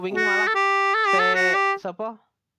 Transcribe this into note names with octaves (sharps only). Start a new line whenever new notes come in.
F#4
A4
G4
A4
G4
A4
F#4
G4